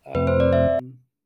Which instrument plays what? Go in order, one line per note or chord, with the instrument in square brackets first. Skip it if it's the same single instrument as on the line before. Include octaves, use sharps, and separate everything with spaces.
[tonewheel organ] F2 C3 F3 A3 C4 [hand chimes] B4
[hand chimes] C5
D5
E5